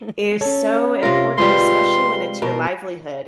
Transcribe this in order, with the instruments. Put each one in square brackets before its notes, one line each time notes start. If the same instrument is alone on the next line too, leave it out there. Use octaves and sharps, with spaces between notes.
[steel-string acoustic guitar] C#4 C#5 [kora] A4
[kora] C3 A#4 [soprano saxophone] F4
[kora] F3 G3 [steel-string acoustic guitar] G#3 B4 [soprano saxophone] C6
[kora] B2 [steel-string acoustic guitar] A#4